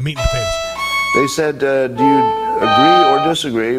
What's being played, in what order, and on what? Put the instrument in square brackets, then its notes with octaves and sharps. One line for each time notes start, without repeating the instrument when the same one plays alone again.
[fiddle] E5
C#6
[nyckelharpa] A4
D#5 G5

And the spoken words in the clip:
meat and potatoes. They said, uh, "Do you agree or disagree